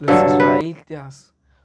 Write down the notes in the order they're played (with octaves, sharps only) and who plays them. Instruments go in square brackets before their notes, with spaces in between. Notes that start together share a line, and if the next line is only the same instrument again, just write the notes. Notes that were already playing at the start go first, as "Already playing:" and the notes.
[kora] G2 D3 F#3 A4
B4